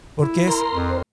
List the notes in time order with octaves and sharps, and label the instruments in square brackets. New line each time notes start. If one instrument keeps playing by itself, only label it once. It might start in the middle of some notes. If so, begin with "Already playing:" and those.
[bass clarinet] E4
[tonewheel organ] A#4 A#5 C6
[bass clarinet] F2
[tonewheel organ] C5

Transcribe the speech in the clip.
Porque es